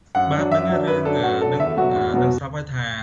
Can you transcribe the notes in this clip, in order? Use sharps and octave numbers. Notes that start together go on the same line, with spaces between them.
F#2 F#5
F#3 D4
F#2 E5
F#3 D4
F#2 B4
F#3 D4 A4
F#2 F#4
F#3 D4 A4
E2 E5
B2 F#3 B3 F#4
E2
B2 F#3 B3